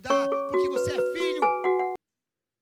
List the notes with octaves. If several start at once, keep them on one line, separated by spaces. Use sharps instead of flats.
C#4 C#5 C#6
G#4
F#4
B4
B4
F#4
G#4 B4 G#5
F#4 F#5
F#5